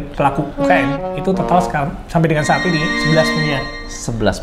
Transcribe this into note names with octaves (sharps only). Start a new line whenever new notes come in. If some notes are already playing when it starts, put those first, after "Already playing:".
C#3
C#4
F#3
A#2
A#3 D4 C6 A#6 C7